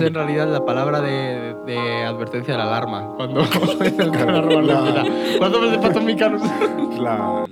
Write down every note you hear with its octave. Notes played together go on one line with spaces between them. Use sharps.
F3 C4 D#4 G#4
G#3 D#4 A#4 C#5
A#3 F4 G#4 C5
G#3 D#4 G4 C#5
G2 D#3 A#3
D#3 G3 C4 D#4
A#2 F3 G#3
D#3 G3 C4 D#4
A#2 G#3 C4
F3 G#3 C4